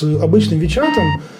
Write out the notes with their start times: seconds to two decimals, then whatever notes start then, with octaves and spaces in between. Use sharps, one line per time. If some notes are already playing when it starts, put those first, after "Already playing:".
0.14 G#2
0.64 B1
0.82 D4 A#5
0.98 F#2